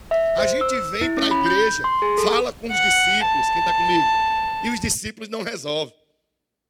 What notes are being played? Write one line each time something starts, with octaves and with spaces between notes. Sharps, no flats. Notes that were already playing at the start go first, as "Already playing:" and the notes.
E5
C5
E6
E4
C#4
B5
G6
C6
G#4
A4
F#5
A5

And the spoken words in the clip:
A gente vem para a igreja, fala com os discípulos, quem está comigo? E os discípulos não resolvem.